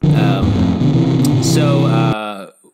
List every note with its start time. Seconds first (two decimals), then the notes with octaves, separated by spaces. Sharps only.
0.03 D3 F3
0.16 C3 E3
0.42 E2 G#2
0.55 F2 A2
0.80 B2 D3
0.93 C3 E3
1.06 C3 E3
1.19 B2 D3
1.32 A2 C3
1.45 C3 E3